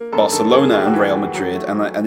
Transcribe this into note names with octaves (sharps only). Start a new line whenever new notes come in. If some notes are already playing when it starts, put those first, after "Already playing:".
Already playing: A#3
F#2 A4
D#3 A4
A#3 G#4
D2 G#4
G4
F#4
E3 G4
E3
F#3
A3
F#3